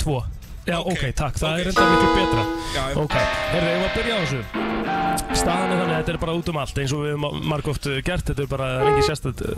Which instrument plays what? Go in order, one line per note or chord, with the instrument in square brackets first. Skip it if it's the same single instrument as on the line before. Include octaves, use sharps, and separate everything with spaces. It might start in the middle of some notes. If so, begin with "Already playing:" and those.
[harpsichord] A#3 C#5 B5 [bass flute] E4 [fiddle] G#4 B4 [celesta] D#6 F#6
[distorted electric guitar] F#3 C4 [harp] D#5 E5 A5
[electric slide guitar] A3 E4 F4 G4 G#4 A#4
A2 D3 F3 G5
C4 A4
B3 A#4 F#5 G#5
[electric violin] G#4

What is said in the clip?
tvo Já, ok, Ok, takk, það ok. er endar miklu betra. Já, já. Ok, herðu, ég var að byrja á þessu? Staðan er þannig að þetta er bara út um allt eins og við höfum margóft gert. Þetta er bara, það er engin sérstætt,